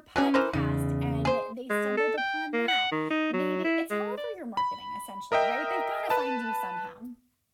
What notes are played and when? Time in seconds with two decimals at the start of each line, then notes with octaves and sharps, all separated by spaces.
0.16 B2 F#3 C#4 G#4 B4 G#5
0.34 E3 A#4 C5
0.53 E2 C#3 D#4
1.25 G#4 C5
1.70 G#3
1.97 A4
2.17 G5
2.53 A#3
2.68 F#5
2.92 D#3
3.10 D#4
3.33 F#3
3.64 E4
3.91 G#3
4.17 D5
4.57 B5
5.32 A#4 D#5 E5 G5
6.10 B4 A5